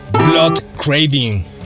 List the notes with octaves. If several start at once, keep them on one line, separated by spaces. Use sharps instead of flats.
A4
E3 G4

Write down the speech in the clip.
Blood Craving,